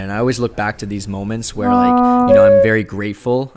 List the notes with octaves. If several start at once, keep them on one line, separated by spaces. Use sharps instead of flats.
B3
C#5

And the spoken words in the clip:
And I always look back to these moments where like you know I'm very grateful,